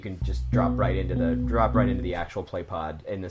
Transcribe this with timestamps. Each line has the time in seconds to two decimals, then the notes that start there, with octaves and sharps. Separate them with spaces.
0.22 B1
0.53 B2 B3
0.82 B1
1.13 B2 B3
1.44 B1
1.74 B2 B3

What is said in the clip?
can just drop right into the drop right into the actual play pod in the